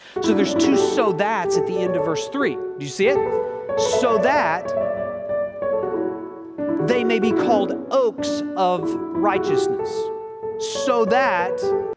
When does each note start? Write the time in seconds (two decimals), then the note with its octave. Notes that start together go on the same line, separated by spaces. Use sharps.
0.16 F#4
0.24 E4
0.31 D4
0.39 C#4
0.47 D4
0.56 E4
0.63 F#4
0.72 G4
0.80 A4
1.44 G4
1.55 A4
1.65 G4
1.76 D5
1.86 C#5
1.98 A4
2.40 F#4
3.05 G4
3.15 A4
3.26 B4
3.69 C#5
3.77 A4
3.85 B4
3.93 E5
4.01 D5
4.09 C#5
4.17 D5
4.25 E5
4.33 D5
4.65 C#5
4.77 E5
4.81 D5
4.97 D5
5.29 D5
5.62 C#5
5.73 A4
5.83 F#4
5.94 E4
6.58 D4
6.69 E4
6.79 F#4
6.90 F#4
7.22 F#4
7.31 E4
7.38 D4
7.46 B3
7.55 C#4
8.18 D4
8.78 F#4
8.83 E4
9.15 E4
9.35 F#4
9.47 G4
9.79 A4
10.43 A4
10.75 C#5
11.07 C#5
11.39 B4
11.62 G4
11.71 A4